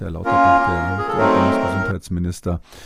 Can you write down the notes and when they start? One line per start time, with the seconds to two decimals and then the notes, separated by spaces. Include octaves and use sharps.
0.25 A#3 C#4 F4 A#4
0.98 G#4
1.08 A4
1.17 F#3 A3 C4 D#4 A#4